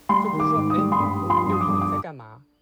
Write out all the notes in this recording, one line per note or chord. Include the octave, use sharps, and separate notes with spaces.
G3 C6
D#3
D6
G#2
D#6
G3
C6
G2 B5
F3
C6
G2
D#6
D6
G2
D6